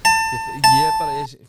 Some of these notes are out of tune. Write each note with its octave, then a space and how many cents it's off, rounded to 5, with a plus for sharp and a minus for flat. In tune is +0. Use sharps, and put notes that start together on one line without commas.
A5 +25
A5 +0